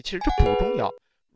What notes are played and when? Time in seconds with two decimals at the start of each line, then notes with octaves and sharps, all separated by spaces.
0.21 G#5
0.30 F#5
0.38 G#4
0.46 B4